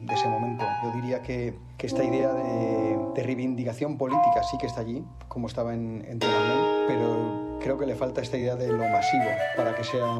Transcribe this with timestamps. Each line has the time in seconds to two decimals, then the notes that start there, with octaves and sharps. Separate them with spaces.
0.09 G4 G#5
0.59 B4 G#5 A#5
1.90 C4 C#4 E4
4.09 F5 B5 C6
6.21 D#4 G#4 A#4
8.66 A4
8.81 F5
9.01 F#5
9.19 E5
9.38 D5
9.56 E4
9.71 D5
9.88 C6
10.01 C6